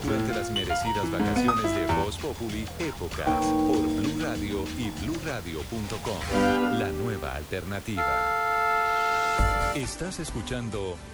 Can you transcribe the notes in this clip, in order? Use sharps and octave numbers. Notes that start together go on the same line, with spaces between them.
A2
F4
F#7
F5
A#5
E3
G#2
B3
D#6
E4
E2
A#3 D#4 B4 C#5 G5
G3 B3 D4 B4 F5
G4
A4 F5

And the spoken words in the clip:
Durante las merecidas vacaciones de Voz Populi, Épocas. Por Blue Radio y bluradio.com. La nueva alternativa. Estás escuchando